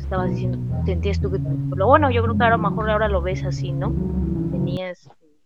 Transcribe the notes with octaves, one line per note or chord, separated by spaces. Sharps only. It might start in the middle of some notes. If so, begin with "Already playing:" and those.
Already playing: C#2
B2 F#3
B2
E2
E2
C#3
C#3
F#2
F#2
C#3 G#3
F#3
C#3 E3
F#3
C#2
C#2
C#3
C#3
C#2 E3
F#3
C#2 F#3
E3
C#3 E3
F#3
C#3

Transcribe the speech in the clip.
estabas diciendo, sentías tú que, lo bueno, yo creo que a lo mejor ahora lo ves así, ¿no? Tenías